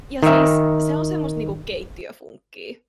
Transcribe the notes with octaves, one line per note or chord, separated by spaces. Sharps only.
D#3 E5